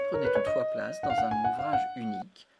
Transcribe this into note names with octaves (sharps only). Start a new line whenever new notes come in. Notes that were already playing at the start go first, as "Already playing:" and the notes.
Already playing: C#5
A#4
B4
C#5
D#5
F#5
F5
F#5
G#5
F#5
F5
F#5